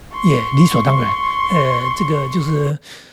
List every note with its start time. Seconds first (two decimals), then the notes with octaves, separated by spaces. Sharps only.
0.13 C6 C#6